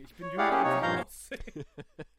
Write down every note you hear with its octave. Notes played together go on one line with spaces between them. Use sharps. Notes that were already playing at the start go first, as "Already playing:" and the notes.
C#5
E4 G4 G#4 D5 F5 F#5
A#3 C#4 G4 G#4
C3 D#4 C#5
G2 A#2 F3 F5 A#5 G6